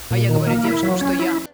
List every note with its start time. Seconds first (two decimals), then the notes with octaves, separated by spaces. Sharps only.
0.11 A#2
0.29 D#3
0.47 A#3
0.65 E4
0.83 F#3
1.01 C#4
1.19 E4